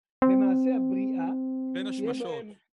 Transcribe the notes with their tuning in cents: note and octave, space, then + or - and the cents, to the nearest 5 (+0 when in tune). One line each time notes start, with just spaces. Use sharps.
C4 -5